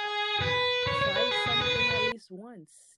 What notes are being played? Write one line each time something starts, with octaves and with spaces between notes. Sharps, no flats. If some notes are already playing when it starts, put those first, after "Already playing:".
Already playing: G#4
B4
C#5
C#5
B4
G#4
G#4
B4
B4
B4